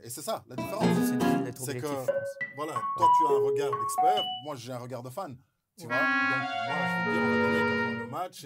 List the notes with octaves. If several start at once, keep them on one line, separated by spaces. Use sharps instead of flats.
E4
F3 A#3 C4 E4 G#4
G#3 B3
E3 G3 G#3 B3 C#4 F4
C#5
B6
C#6
B5
G#4
C#6
F#5
F#7
C4 C#4
C#5 F5 F#5
F3 A#4
G1 A#2 G#4 B4